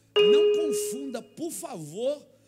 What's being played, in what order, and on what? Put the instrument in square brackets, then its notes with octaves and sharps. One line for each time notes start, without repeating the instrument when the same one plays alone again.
[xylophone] G#4 D#7